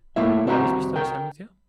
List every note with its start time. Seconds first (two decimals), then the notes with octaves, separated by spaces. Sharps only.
0.16 A3 A#3 E4 E5
0.46 C2 C4 F#4 F#5 A#5
0.96 A#4 G5